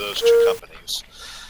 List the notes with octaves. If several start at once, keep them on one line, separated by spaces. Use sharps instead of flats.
A#4